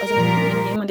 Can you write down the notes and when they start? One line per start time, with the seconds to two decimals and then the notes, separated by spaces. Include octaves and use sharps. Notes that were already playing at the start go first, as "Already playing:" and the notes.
Already playing: A#4
0.17 A#2 F3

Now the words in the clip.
Also wenn, wenn jemand